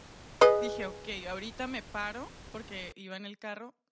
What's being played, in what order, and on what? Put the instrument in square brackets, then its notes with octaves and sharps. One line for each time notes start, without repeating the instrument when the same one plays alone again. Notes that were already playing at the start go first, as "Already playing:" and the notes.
[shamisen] G#4 B4 D#5